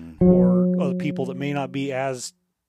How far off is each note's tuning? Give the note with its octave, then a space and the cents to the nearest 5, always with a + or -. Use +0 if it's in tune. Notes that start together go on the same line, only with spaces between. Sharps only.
F#3 -40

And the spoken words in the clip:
or other people that may not be as